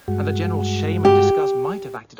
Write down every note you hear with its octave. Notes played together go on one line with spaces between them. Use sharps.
G2 G#3 F#4
G4